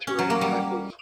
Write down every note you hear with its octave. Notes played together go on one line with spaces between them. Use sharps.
C#4
F#3
A#3
G3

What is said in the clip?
through any type of